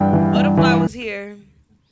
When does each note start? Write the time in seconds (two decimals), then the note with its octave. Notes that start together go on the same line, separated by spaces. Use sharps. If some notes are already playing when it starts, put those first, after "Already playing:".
Already playing: G2 E3 F#5 G5
0.13 E3
0.35 G2
0.57 E3